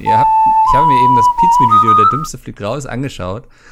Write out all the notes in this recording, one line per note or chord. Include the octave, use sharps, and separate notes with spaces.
A5
C6
B5
A#5
B5
D#6
D#6
E6